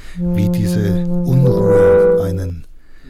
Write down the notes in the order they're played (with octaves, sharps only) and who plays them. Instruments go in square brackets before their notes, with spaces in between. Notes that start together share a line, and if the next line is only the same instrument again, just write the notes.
[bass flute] F3
[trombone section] A2 G3 B4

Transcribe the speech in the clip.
wie diese Unruhe einen